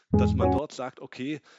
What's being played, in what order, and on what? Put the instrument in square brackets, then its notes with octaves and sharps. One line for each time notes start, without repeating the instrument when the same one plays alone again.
[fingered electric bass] E2 G#2 [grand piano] G#3
[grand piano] C#4 F#4 C#5